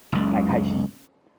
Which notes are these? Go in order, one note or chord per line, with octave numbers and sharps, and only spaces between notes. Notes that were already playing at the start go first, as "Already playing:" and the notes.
F#1 C#2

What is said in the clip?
来开始，